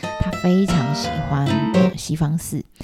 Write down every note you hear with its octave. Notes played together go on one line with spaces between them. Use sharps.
A4 D#5
E5
G3 A#3 A#4 E5
D#2 B4 F5
A3 D#4 E4
F#3 G4 A#4 C5 C#5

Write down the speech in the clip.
他非常喜欢呃西方寺，